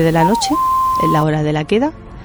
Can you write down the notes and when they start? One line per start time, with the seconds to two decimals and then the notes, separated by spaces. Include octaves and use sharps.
0.20 A#5
0.31 A#5
0.42 G5
0.52 C6